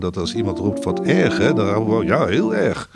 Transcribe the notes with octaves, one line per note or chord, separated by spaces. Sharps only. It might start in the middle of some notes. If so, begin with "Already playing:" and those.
F#3
A#3
F4
A#3 D4 E4
A#3
C#4
A#3
F#3 F4 G4
F#3 E4 F#4
E4
B3 D#4 F4
F#3 D4 E4
B3
F#3
F#3 D4 E4
B3
B3
F#3 D4 E4
F#3